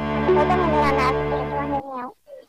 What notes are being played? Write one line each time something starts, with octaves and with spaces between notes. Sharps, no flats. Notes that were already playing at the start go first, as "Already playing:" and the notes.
Already playing: D2 D3 A3
F#4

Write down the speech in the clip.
estava todo mundo na nave tendo uma reunião,